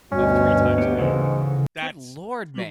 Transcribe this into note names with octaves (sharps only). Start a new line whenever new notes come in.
D2 G2 B2 C#4
B3 G4
G#2 C#3 E3 A4